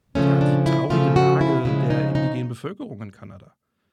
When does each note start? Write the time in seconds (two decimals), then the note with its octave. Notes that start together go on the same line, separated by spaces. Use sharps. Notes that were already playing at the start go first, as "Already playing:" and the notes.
0.15 C#3 F3 A3 C#4
0.41 D4
0.66 E4
0.90 C#3 F3 A3 F4
1.16 F#4
1.41 E4
1.65 C#3 F3 G#3 E4
1.90 D#4
2.15 D#4